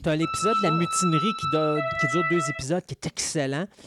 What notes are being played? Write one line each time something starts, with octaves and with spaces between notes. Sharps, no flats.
E6
E5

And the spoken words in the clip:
Tu as l'épisode de la mutinerie qui, do- qui dure deux épisodes, qui est excellent.